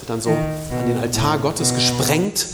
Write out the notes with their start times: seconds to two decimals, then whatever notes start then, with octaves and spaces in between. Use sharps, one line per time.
0.26 D#3
0.70 B2
1.14 A2
1.57 B2